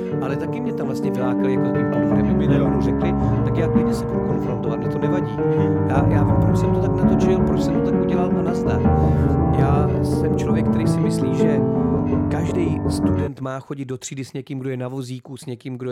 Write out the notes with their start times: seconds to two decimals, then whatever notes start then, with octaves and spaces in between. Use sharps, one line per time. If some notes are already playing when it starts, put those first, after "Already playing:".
Already playing: F#3 A#3
0.12 D3
0.30 D3
0.47 D3
0.66 A#3
0.83 A#3
1.03 G3
1.21 D4
1.39 G3
1.56 D3
1.75 D3
1.92 D4
2.11 C#2
2.30 F#3
2.48 C#3
2.65 C#2
2.84 C#3
3.02 C#2
3.21 A#1
3.38 A#3
3.57 A#3
3.75 A#2
3.94 A#3
4.11 G3
4.29 D3
4.47 D3
4.66 D3
4.84 D3
5.02 D3
5.21 D3
5.38 D#3
5.57 G2
5.76 G2
5.94 A1
6.11 G2
6.29 A1
6.48 F#3
6.67 F#3
6.84 C#3
7.03 D2
7.21 F#3
7.39 D2
7.57 C#4
7.75 A#3
7.93 F#3
8.12 F#3
8.30 F#3
8.48 A#3
8.66 F1
8.85 D#2
9.03 F1
9.21 C#3
9.39 E3
9.57 F1
9.76 F#3
9.94 D4
10.12 A#3
10.30 F#3
10.49 A2
10.67 A2
10.84 E3
11.03 A3
11.21 C3
11.39 A3
11.58 C3
11.75 E2
11.94 G1
12.12 G1
12.31 D3
12.49 G1
12.66 G1
12.85 G1
13.03 F#2